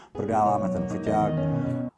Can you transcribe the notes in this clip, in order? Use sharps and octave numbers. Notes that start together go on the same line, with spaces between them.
B3 G#4
D#4 E4
B2 C#5
F#3
A#3
D#4
E2 D#5
D#3
C#4
B2
B2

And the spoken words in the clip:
prodáváme ten foťák,